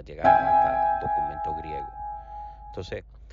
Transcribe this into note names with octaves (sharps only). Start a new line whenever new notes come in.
E5 G5 G#5